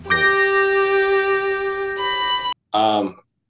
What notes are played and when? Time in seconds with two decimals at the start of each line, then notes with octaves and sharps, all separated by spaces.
0.10 G4 D6 G6 A#6
1.99 B5